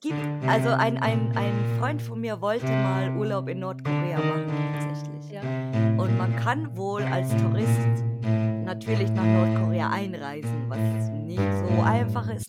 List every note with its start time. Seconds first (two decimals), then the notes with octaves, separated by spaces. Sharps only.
0.10 D3
0.42 C3
1.04 A#2
1.35 A#2
2.60 C3
3.86 D3
4.16 D#3
4.49 D3
5.43 C3
5.73 A2
6.05 A#2
6.98 C3
7.30 A2
7.61 A#2
8.24 A2
8.86 A2
9.17 A2
10.43 A#2
10.74 A2
11.37 G2
11.68 A2